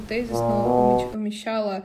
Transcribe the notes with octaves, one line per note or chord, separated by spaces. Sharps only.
A#2
B2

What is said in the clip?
тезисно умещала